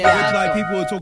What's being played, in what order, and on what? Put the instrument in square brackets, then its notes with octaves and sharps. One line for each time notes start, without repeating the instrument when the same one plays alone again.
[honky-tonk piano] D#5 F#5 D#6 F6 A#6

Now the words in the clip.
which exacto. like people will talk